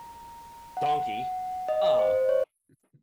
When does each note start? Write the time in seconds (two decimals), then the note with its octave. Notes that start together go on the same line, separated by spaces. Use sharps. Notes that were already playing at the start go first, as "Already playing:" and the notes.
Already playing: A#5
0.77 F#5
1.68 D#5
1.99 C5
2.29 C#5